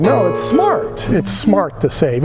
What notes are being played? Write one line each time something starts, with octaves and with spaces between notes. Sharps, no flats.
A#2 G#4 A4 C#5
A4
G3
D4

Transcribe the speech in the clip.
No, it's smart. It's smart to save.